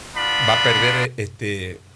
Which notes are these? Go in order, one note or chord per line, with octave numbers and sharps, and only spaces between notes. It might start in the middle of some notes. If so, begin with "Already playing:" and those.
B3 D4 F4 B5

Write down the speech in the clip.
va a perder eh, este,